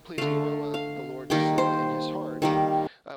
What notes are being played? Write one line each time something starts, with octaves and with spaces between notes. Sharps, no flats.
D3 A3 F5
F5
D#3 G3 A#3 G5
C5
D#3 G3 A#3